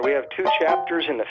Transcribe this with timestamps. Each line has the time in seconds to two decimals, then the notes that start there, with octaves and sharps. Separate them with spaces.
0.03 A#4 D#5
0.45 D5 D#5 A5
0.68 F3 F#4 G5